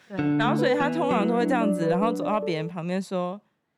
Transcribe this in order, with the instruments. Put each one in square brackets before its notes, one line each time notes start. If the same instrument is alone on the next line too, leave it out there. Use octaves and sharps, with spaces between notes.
[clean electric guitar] D3 [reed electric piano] D4
[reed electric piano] A3
B4
[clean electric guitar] E3 [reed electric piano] B3
[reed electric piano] B4
[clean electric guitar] F#3
[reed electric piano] E4
D4
D5
B4
D4
D5
A4